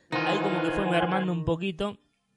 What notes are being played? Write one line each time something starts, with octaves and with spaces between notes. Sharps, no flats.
D#3 E3 D#4 F4 C5 F#5 G#5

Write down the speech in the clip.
ahí como que fue mermando un poquito,